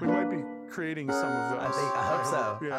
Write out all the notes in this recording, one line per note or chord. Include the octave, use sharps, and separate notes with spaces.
A#3 D4 B4
C#4 G#4 A#4 F#5
C4 G4 C#5